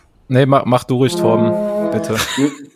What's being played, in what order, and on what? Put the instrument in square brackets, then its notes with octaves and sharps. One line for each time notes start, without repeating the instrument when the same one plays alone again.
[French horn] F3 [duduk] G#3
[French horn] E3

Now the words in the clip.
Nee, mach, mach du ruhig, Torben, bitte.